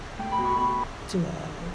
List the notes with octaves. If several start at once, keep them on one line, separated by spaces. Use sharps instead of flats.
A3 G5
B5
B2
C#6
B2 B5